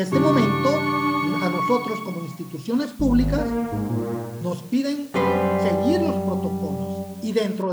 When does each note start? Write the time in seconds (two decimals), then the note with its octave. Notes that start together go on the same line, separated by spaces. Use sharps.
0.12 G2 C#3 E3 D4 C#6
2.99 G#1
3.38 A#3
3.72 G#2
3.89 A#2
5.14 F#2 G3 B4 C5